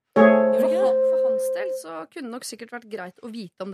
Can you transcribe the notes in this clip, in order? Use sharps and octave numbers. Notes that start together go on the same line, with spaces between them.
A3 G#4 C5 C#5